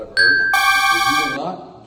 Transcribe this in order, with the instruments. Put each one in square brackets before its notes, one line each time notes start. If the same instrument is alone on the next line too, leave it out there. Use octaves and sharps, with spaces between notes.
[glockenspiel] G6 G#6
[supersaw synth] G5 C#6 D6